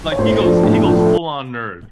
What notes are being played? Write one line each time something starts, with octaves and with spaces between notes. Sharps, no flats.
C#5
A2 C5
F3 A3 D4
A2
F3 A3 D4